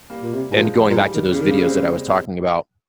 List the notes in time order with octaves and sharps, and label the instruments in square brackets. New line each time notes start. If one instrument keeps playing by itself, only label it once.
[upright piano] G3 A#3
[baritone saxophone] A#2
[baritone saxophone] C3 [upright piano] G3
[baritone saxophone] G#2
[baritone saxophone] A#2 [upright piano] F3 G#3
[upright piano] G3
F3
[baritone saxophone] A#2
[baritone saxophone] G#2 [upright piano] G3
[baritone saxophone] D#3
[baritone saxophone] C#3 [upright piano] G3
[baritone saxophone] D#3
[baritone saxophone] C#3 [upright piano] G3 A#3
[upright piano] G#3 C4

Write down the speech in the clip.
and going back to those videos that I was talking about,